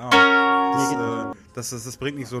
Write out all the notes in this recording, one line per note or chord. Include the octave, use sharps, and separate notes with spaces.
C#4 F#4 A#4 C#5